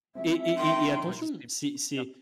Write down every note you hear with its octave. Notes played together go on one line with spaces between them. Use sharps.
F3 G#3 C4 E5
D#3 G5 C6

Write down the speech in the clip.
Et, attention, c'est,